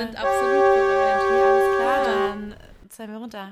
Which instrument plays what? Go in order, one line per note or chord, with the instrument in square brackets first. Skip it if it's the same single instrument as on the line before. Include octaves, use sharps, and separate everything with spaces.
[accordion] G4 C#5